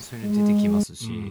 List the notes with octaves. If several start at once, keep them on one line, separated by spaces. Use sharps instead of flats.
G#3